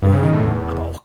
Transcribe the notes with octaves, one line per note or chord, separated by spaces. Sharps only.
G2
C#3
D#3
A2
E2